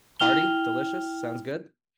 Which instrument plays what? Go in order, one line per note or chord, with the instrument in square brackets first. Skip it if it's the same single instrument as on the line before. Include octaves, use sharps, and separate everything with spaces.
[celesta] E4 G5 F6 F7 G7